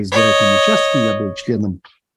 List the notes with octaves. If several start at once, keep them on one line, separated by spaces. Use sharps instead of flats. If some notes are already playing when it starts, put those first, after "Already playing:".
C#5 D#5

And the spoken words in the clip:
избирательном участке, я был членом